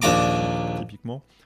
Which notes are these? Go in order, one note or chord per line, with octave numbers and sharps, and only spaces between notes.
A#1 D#2 D5 A#5 D6